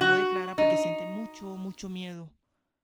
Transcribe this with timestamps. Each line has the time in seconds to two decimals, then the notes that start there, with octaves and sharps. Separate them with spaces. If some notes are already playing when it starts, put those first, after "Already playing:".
0.01 F#4
0.58 D#4